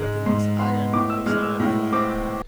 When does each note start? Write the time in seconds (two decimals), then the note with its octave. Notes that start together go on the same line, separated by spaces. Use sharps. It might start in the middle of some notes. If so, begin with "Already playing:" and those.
Already playing: G#2 G#3
0.26 G#2 C6
0.59 B3 C6
0.93 A2 D6
1.10 E6
1.26 G#3 F6
1.43 E6
1.60 A2
1.92 C4 D6